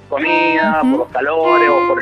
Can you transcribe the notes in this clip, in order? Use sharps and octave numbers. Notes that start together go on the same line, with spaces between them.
D#4
F4